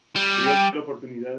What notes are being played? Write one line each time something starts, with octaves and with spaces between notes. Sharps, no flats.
G3
G5